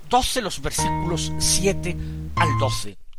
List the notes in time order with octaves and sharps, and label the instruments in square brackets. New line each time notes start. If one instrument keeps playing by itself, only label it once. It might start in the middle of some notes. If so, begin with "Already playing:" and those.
[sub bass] D2 [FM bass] D#3 [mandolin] D#4
[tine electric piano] A2 [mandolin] C6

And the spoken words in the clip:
doce, los versículos siete al doce,